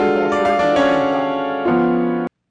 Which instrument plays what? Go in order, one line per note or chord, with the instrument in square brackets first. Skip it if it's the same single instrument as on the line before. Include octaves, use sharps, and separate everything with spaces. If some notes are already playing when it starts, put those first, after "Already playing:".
Already playing: [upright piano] G#3 D4 F#4 A4 [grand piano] F4 F5
[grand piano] D5
F5
D4 D5
C#4 C#5
[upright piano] F3 B3 F4